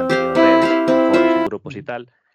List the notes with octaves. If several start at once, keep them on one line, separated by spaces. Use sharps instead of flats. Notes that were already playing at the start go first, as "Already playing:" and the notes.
Already playing: C4
G4 C5 F5
C4 E4
G4 C5 F5
C4 E4
F4 C5 E5